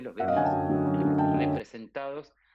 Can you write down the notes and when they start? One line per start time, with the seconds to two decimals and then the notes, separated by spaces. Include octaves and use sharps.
0.20 F#2 E5 F#5
0.28 D#5 F5
0.36 D3 F#3 F#5 G#5
0.44 G5 A5
0.52 F#2
0.69 D3 F#3
0.86 F#2
1.01 D3 F#3
1.18 F#2 G5 A5
1.34 D3 F#3